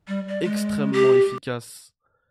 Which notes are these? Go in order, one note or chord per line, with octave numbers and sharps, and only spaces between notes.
G3
D5
G#3
G4